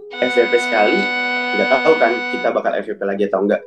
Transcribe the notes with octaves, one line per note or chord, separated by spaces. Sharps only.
B3 F#5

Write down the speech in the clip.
FYP sekali nggak tahu kan kita bakal FYP lagi atau enggak.